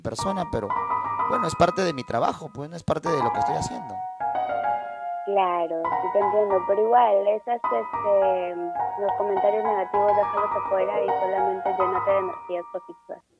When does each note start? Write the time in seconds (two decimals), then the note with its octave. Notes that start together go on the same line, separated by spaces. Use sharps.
0.19 A#5 D6
0.70 B5
0.76 A#5 D6
0.90 B5 D#6
1.04 A#5 D6
1.19 B5 D#6
1.33 B5 D#6
3.06 A#5 D6
3.21 G#5 B5
3.34 F5 G#5
3.48 F#5 A#5
4.20 F5 G#5
4.35 D#5 F#5
4.49 D5 F5
4.63 F5 G#5
5.85 B5
5.92 F#5 A#5
6.21 G#5 B5
6.50 A#5 D6
7.64 B5 D#6
7.93 A#5 D6
8.22 F5 G#5
8.75 G#5
8.79 F#5 A#5
9.08 F#5 A#5
9.36 F#5 A#5
9.65 G#5 B5
9.94 G#5 B5
10.08 G#5 B5
10.22 A#5 D6
10.37 B5 D#6
10.51 A#5 D6
10.65 A#5 D6
10.80 B4 D#5
10.94 A#4 D5
11.08 F#5 A#5
11.37 F5 G#5
11.65 F#5 A#5
11.80 B5 D#6
11.95 B5 D#6
12.09 A#5 D6